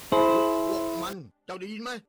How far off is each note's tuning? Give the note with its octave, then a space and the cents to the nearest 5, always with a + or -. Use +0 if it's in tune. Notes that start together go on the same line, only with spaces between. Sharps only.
E4 +5 G#4 +45 C5 +0